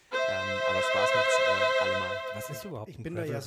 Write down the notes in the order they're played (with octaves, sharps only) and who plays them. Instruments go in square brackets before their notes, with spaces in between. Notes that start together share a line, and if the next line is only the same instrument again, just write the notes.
[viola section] C5 E5